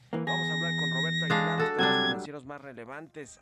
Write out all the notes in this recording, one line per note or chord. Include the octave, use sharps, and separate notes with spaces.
E3 A#3
E2 G#4 A#6
G#3 D4 F5
F#4 A4
C3 F#3 G3 D4 G#6